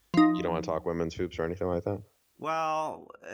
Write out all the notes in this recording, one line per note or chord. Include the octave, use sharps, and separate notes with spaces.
F3 D#4